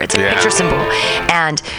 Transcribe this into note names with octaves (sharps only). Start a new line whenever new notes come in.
A3
D#4
A2 F4
G4
F3 A3
F4
A2 D#4
F3 A3
C4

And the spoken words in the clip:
It's a Yeah. picture symbol, and